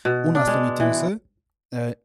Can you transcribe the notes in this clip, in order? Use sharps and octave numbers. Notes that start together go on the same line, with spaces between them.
B2
D4
G#3
E3